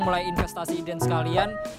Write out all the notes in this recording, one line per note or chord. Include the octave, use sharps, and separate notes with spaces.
A5
E4
B2
D#5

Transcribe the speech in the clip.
mulai investasi dance kalian